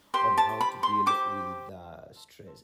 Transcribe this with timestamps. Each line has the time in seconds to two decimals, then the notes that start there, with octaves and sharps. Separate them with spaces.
0.14 G4 C5 C6
0.38 A5
0.61 B5
0.83 C6
1.06 G4 C5 D6